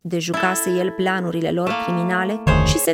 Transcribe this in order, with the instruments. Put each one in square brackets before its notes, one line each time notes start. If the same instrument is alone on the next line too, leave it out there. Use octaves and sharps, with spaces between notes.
[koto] E4 A4
A3 A#3
[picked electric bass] F1 D2 D#3 [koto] G#4 C5 C#5